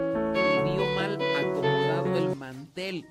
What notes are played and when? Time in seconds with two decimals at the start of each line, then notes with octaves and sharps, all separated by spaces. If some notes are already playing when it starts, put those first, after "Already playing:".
Already playing: E3 C#4
0.15 A3
0.35 F#3 C#5
0.57 D3
0.78 F#3 B4
0.99 E4
1.20 C#4 B4
1.42 F#3
1.63 C#3 A4
1.84 C#4
2.05 F#3